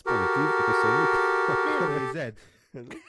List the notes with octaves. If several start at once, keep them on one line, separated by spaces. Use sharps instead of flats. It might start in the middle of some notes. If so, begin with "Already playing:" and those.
F#4 G4 A4 A#4